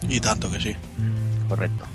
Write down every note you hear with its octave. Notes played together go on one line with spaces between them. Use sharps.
A#1 E2 A#2 F3
A2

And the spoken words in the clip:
Y tanto que sí. Correcto.